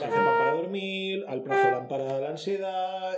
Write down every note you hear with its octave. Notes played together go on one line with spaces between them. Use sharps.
A#4
G4